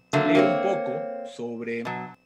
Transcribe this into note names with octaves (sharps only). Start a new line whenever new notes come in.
D3 F#3 A3 A#3
A#3 C4 C#5
B2 F#3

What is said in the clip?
leer un poco sobre